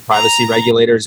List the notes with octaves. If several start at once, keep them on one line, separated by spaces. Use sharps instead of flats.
A#5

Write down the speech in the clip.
privacy regulators